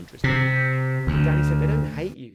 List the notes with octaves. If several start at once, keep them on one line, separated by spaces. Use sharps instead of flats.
C3
D2